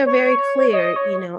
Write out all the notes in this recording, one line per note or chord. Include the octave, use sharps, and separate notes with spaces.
C#5
D#5
C#5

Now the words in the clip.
are very clear, you know,